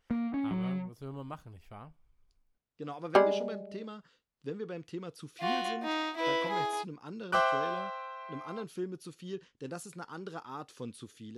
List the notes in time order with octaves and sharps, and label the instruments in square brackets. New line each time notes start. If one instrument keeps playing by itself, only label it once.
[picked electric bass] A#3
C#4
F#3
[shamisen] G3 G#3
[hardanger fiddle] F4 F#4
D#4
E4 B4
G#4
[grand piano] C5 E5 G5 D6 F#6